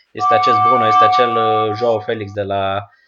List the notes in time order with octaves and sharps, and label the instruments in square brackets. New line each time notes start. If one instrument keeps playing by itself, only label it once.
[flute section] F#5 D6